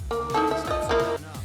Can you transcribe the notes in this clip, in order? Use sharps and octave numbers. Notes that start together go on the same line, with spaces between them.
A#3
D#4 E4 A4
E5
F4 D#5
F3 A#3 E4